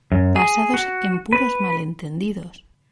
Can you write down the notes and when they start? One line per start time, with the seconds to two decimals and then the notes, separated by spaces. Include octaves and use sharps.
0.12 F#2
0.36 G#4
0.74 F#4
1.33 B4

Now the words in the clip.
basados en puros malentendidos.